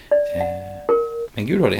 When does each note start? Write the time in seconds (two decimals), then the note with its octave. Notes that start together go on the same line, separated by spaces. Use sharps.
0.11 D5
0.41 F#5
0.89 A#4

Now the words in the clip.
Eh, men Gud har det.